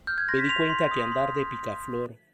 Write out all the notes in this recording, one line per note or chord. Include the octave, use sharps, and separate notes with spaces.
F6 G6
G#6
C6 A#6
B6
C6 F7
C6
D#6
C6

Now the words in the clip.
Me di cuenta que andar de picaflor